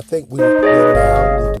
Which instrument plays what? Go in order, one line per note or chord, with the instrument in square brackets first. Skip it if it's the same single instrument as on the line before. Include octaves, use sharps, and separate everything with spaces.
[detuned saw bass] D#4 [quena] C5
[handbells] G#4 C#5 D#5
[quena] B4
[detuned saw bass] G1 [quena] F5